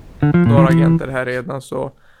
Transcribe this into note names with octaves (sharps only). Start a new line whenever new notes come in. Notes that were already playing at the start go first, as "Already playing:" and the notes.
D3
F3
A#2
E3
E3